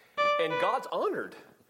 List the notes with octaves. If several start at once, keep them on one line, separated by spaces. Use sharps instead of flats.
D5
B4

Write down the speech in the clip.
And God's honored